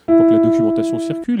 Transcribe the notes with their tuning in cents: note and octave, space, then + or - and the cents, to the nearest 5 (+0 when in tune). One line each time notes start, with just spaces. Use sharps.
E4 +5